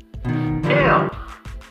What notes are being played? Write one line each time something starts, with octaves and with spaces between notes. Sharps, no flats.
B2 D#3
D3 E3 F3 G3 G#3 A#3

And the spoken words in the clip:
El.